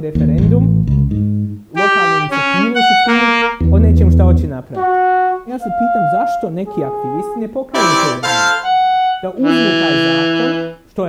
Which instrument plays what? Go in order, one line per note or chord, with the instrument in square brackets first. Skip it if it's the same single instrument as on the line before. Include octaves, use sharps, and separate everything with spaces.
[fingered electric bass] D#2
A1
C#2
G#2
[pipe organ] G4
C#4
F#5
A#3
[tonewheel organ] E2
[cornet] F#4
F5
G#4
[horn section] E3 C4 E4 G4 D5
E4 A4 C5 F5
[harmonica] F#5
E3